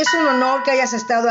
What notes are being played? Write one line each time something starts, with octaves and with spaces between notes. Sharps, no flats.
B5 F#6 A#6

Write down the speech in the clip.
es un honor que hayas estado